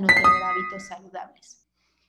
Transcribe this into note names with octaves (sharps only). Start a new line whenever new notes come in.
B6
C7
D#6